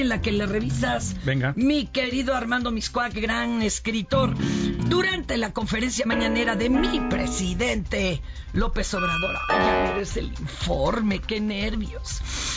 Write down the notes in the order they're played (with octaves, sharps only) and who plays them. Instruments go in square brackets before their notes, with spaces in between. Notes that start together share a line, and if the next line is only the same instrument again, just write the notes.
[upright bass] E2
D#3
D3
F1
D#2
D2
F#2
[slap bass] F1
C#2 G#2 F3
A#1
[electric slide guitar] D4 E4 B4 C#5
B3 D#4 G#4 A4
[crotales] D6 F#6 D#7
[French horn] F#2 [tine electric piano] D#5 [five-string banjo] A5